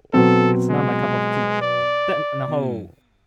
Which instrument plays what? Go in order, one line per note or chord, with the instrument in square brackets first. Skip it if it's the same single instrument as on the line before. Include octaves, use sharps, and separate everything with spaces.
[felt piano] B2 F#3 C4 [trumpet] A4
[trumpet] G#3
D5